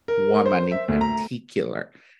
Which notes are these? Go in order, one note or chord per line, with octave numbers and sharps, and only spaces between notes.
A#4
C5
E5
D2
A#5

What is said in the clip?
women in particular.